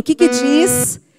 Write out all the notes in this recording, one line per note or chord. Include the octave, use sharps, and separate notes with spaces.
B3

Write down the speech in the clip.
O que, que diz